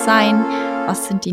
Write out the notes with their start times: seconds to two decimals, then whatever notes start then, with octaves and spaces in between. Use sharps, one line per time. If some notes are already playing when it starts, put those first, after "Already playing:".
Already playing: A#3 C#4 F4 A4 F5
0.38 A#3 C#4 F4 A4